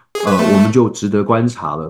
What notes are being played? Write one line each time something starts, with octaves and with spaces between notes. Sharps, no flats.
G#4
B4
A3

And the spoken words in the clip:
呃，我们就值得观察了。